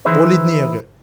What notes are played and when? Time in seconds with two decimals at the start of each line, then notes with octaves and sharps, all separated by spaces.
0.05 E3 D#4 E4 G#4 B4 C5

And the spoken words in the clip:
બોલી જ નહીં શકે.